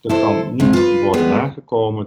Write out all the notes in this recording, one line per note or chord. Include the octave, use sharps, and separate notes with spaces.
E4 A4 C5
C3 G#3
F4 B4
G3 G#3 B3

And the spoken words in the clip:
Er kan niet worden nagekomen